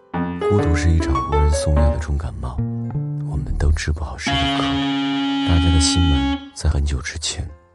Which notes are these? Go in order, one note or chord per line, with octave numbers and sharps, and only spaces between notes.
F2
G#4
D3
E4
C#6
A4
C#5
A#2
A#2
D3
D#1
C#4 F5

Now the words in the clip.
孤独是一场无人送药的重感冒，我们都治不好谁的渴，大家的心门在很久之前